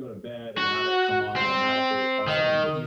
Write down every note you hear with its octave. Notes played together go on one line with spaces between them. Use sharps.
F#4
C4
D#3